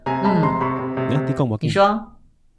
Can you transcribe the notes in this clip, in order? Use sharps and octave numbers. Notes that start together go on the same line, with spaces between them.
C3 G#5 A#5
G#3 A5 B5
C3 A#5 C6
C3 B5 C#6
C3
C3
C3